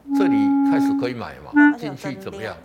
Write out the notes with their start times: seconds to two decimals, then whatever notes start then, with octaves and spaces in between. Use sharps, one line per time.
0.07 C#4
1.55 D4